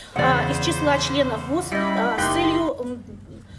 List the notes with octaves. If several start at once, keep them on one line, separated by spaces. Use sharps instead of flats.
E2 C#3 C5 D5 F#5
G3 C#4 E4 D#5 B5
F#1 D#4 G4 G5 C6 F#6